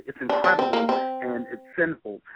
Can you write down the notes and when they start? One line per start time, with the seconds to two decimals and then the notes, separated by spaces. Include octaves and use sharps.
0.29 D4
0.44 D4
0.59 C4
0.73 A#3
0.89 C4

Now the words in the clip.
it's incredible and it's sinful.